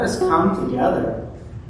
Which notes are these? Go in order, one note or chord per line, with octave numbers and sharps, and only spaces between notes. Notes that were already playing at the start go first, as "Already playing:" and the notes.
F#4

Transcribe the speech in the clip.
us come together